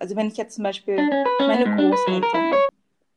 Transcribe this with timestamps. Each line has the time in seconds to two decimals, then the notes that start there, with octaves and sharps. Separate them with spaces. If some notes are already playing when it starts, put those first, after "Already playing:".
0.98 D4
1.12 C#4
1.26 B4
1.39 C#4
1.54 B3
1.66 G#2
1.78 D4
1.92 B4
2.07 F#3
2.23 A#4
2.34 E4
2.53 C#5